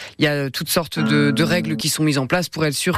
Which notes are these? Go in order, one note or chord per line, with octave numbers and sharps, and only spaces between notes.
A2 F6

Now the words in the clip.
il y a toutes sortes de, règles qui sont mises en place pour être sûr